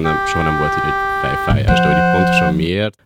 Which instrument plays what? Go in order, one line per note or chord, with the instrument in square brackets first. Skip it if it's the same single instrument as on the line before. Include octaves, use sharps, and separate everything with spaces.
[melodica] G4
[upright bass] G#2 G#3
[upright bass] F3 [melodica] C5 F#5